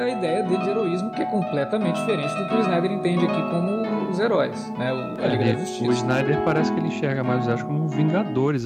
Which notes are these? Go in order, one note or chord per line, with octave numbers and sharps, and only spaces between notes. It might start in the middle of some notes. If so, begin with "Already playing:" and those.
Already playing: B2 F#3 B3
E5
F#5
D#3 G#3 B3 F#5
E5
D#5
E5
E5
B2 A3 F#5
D#5
E5
D#3 G#3 B3 D#5
E5
D#5
E5
D#5
D#3 F#3 B3 E5
D#5
B2 G#3 B3 C#5
D#5 E5
E5
E5
D#3 G#3 B3 A4
B4
A4
B2 A3 A4
B4
E5
D#5
B2 F#3 A3 G#4
F#4
B2 A3 E4
E4
G#4
F#4
E4
A2 G#3 B3
D#3 F#3 A3
C#3 G#3 B3 D#4
D#4
D#4